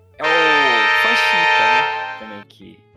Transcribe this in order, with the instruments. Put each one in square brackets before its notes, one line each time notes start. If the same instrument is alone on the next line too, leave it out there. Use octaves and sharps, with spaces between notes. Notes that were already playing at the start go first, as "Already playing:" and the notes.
[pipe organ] A4 A#4 C5 D#5 G5 A5